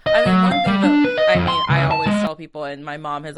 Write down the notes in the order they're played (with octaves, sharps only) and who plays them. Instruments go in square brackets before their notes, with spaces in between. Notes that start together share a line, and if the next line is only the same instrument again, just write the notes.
[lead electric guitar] D#5
F#3
F5
G3
D4
B4
D#5
F2
C6
C#2
A5
G#3